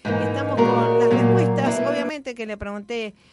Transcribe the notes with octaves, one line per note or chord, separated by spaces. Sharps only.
G#2 E3 A#3 D#4
A#2 G#3 C#4 F#4 A#4
A#2 F#3 A#3
B2 A#3 E4 B4